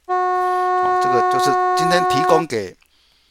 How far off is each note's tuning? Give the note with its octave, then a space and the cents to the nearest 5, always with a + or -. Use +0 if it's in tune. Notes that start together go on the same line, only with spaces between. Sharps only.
F#4 -25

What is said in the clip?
好，这个就是今天提供给